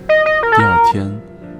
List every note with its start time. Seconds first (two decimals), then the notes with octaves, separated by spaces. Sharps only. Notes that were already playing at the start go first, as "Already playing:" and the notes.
0.09 D#5
0.26 D#5
0.43 A#4
0.52 A4
0.60 A#4